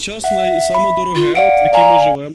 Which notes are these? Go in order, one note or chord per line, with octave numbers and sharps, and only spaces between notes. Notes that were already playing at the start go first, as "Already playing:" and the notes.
E5 F#5
B5
F4
D5 F5 F#5 D7
D5 F5 G#5 A#5